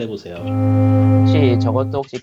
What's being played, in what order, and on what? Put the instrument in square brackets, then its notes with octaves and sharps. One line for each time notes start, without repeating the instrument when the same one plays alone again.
[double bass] G#2 C4